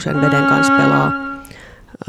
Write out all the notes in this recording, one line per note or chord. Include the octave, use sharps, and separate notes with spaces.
C#4 F6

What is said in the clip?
sen veden kanssa pelaa,